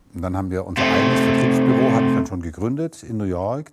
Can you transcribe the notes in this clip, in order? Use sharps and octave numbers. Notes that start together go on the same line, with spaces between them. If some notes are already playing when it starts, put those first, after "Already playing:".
C3 A3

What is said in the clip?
Und dann haben wir unser eigenes Vertriebsbüro, habe ich dann schon gegründet in New York